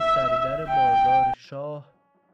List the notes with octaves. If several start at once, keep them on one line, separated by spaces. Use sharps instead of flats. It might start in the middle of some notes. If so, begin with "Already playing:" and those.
Already playing: E5
G5